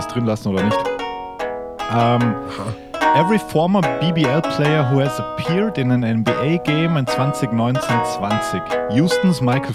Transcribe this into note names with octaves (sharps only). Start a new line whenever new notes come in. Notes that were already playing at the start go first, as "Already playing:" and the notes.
Already playing: D#3 A#3 E4 G#4
C#3 F#3 A#3 B4
A#4 C#5
G#4 B4
F#4 A#4
E3 G#3 B3
E4 G#4
E4 G#4
C#3 F#3 B3
E4
D#3 F#3 A#3 D#4 F#4
C#3 E3 G#3 B3 C#4 E4
D#4 F#4
C#4 E4
B2 F#3 B3 C#4
D#4
B2 G#3 B3
B2 F#3 B3 D#4
C#4 E4
C#3 F#3 B3 D#4
D#4
E4
B2 F#3 A#3 D#4 F#4
E4 G#4
E3 G#3 B3
G#4 B4
A#3 C#4